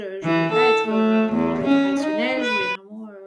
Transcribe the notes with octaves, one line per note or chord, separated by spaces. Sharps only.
E3
A4
A3
E2
C#4
D#4
B4